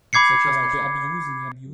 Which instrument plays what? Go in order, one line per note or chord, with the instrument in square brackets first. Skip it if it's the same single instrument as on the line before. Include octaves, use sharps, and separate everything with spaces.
[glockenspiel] B5 D6 G#6 C7 C#7